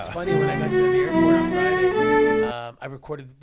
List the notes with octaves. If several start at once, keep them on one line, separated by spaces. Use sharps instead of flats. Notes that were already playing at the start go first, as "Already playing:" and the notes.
C#3 E3 A3 G4
F#4
E2 B2 F#3 E4
F#4
B2 A3 D4 A4